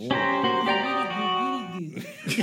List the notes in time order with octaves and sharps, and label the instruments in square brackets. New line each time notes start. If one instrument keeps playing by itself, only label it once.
[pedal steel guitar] C#4 G4 C5 A#5
A#3 F#4 C5
G4 D5 G5 A#5
D5 G5 D#6
F#4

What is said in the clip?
Oh, Giggity giggity goo.